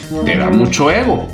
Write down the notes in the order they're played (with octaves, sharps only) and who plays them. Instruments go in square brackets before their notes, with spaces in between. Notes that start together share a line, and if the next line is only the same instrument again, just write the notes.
[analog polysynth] D#3
A3
F#3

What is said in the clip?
te da mucho ego.